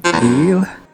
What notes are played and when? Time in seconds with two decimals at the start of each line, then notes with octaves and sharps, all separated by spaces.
0.05 F3
0.13 E2
0.21 F#2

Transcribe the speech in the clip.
Gila.